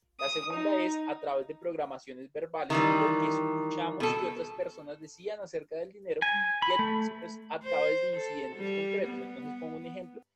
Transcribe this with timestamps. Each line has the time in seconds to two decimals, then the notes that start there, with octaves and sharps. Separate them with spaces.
0.20 D#6
0.54 D#4
2.70 D#3 E3 G3
4.00 B2 A4
6.22 G#5
6.62 B5
6.79 A3
7.64 C5
8.17 A4
8.56 G3
9.08 B3